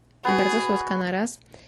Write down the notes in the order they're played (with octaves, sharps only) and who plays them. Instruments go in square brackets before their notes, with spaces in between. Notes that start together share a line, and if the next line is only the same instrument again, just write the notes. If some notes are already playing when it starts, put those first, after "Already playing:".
[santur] B3 F#4 [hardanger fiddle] G#4